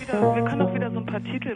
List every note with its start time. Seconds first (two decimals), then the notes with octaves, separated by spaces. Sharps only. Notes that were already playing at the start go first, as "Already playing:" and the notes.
0.13 G#3
0.22 A#2 A#3
0.60 F#3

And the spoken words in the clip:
wieder, wir können doch wieder so ein paar Titel